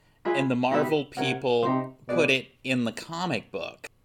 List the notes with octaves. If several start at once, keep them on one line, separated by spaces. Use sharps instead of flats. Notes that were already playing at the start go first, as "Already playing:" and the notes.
F4 G#4 B4 E5
B2 D#4 G4 B4 E5
C3 A#4 C#5 F#5
C3 D#4 G4 C5
B2 G#4 B4 D5